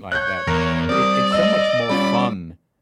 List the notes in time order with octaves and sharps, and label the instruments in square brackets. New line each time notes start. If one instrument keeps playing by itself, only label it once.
[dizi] C#5 [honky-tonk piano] F#6 G6
[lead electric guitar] E2 [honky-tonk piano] A#4
[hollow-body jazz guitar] G3 C4 [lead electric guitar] D5 [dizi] D#6
[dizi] D#5 [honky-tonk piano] E6
[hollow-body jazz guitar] G3 C#4 F4 [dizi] B5